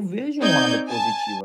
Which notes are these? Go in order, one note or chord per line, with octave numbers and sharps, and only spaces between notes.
C4 D#4 D5 G6 G#6
G#5 A5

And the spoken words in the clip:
vejo um lado positivo.